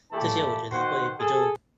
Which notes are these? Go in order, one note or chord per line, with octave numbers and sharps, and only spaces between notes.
A#2 E3 A3 E4 G4 A5
B2 D#3 F#4 C5 F#5 C6
G#4 A4